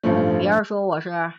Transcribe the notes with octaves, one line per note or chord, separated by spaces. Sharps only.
A1 G2 F3 A3